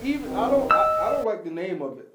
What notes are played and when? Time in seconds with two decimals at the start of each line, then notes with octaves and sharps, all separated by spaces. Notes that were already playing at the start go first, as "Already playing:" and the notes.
0.24 D#3 F#3 C4
0.71 D#5 E6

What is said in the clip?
But even I don't I, I don't like the name of it.